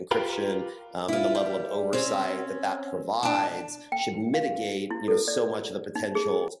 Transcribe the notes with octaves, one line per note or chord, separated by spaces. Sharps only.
F4 G4 A#4 B4
E4 F4
G3
C4 C#4
D4 A5
G5
F5
E4
A4
D5
D#4
G#4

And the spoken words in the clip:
encryption, um, and the level of oversight that that provides should mitigate, you know, so much of the potential